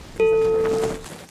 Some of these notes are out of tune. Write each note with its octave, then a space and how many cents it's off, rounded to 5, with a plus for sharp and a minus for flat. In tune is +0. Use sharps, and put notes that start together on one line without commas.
A4 +15